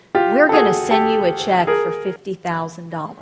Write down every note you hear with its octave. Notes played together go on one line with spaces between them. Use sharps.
F4 G4
A4
F#4 G#4
G4 A4
G#4 A#4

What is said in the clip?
we're going to send you a check for $50,000.